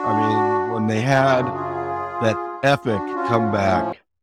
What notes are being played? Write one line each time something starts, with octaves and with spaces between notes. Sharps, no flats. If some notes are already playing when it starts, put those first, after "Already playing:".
Already playing: D4 F#4
F#2 C#3 F#3 F4 G#4
D4 F#4
D4 F#4
F4 G#4
D4 F#4
F#4
C#4 F4
C#4
A2 F3 B3 D4
A3 C#4